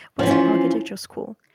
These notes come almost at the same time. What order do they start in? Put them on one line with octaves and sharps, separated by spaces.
F3 E3 C#4 F4